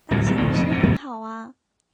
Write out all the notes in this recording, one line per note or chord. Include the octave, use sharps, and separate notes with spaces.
D1 C2 F2 A2
B1 E2
A1 D2 B2 D#3
F#1 F2 C#3
F2 G#2 C3
F2 C3 A3 B3